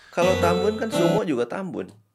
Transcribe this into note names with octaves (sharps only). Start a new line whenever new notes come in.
F#2 F3 B3
A4
E3 C4 D4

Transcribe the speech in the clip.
Kalau Tambun kan sumo juga Tambun.